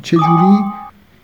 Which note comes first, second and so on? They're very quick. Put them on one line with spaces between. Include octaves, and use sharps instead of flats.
D6 D#6 G#5 G5 C6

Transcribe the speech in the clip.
چجوری؟